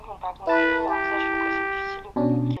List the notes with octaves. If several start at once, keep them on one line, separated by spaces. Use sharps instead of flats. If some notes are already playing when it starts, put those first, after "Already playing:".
E4 B4 A5
G4
B2 C#4 D4